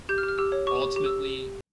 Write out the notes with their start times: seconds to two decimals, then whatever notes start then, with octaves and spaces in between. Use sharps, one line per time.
0.09 G4 G6
0.18 F6
0.23 G4
0.28 F6
0.38 G4 E6
0.52 C#5
0.67 G4 C#6
0.82 G4
0.96 G4
1.06 E6